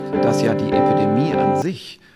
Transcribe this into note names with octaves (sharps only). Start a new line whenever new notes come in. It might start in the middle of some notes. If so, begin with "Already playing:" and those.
Already playing: D3 G3 C4
D3 G3 C4
D3 G3 C4
D3 G3 C4